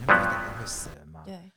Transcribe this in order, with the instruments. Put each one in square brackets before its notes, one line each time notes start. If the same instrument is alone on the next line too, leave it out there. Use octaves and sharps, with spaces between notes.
[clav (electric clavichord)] G2 F3 F#3 B3